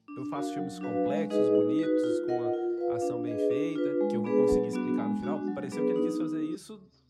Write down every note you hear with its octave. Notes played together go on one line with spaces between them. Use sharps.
D4
F#4 A#4 F5
F#3
D4 F#4 B4 F5
G#3
D#4 G#4 B4 D#5
D#4
F#4 B4
F4
A#4 D#5 F#5
F4
B4 F5
D4
G#4 B4 D#5
D4
F4 B4
G#3
B3 D4 G#4 B4
F#3
B3 D4 F#4
G#3
D4 F#4
F#3
B3 D4 G#4 B4
D#4